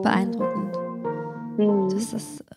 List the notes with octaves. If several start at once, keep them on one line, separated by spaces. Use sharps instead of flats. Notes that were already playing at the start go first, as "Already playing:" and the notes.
A#3
A#3
F3 C5
F3
A#3 C5
A#3
D#3 A#4
D#3
A#3
A#3
C4 A4
D3
A3
D3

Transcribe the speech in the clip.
beeindruckend. Mhm. Das ist,